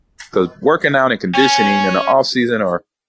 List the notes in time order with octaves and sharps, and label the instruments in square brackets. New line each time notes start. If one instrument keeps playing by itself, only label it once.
[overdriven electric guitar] C#4 [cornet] G#5